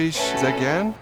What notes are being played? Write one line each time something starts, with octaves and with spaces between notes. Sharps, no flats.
A3 C#4 F#4 A4 B4